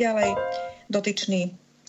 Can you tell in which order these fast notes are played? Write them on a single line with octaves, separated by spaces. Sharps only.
F5 B5 D#5 C5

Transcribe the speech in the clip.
ďalej. Dotyčný,